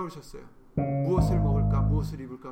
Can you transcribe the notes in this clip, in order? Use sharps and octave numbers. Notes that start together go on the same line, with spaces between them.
C#3
G#1